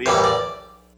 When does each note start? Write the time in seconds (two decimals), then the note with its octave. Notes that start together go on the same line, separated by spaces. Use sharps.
0.06 A2 E3 G3 A#3 C5
0.24 D5